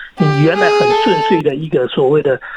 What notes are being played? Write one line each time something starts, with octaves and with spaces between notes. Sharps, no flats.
G4
G#4
A4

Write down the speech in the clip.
你原来很顺遂的一个所谓的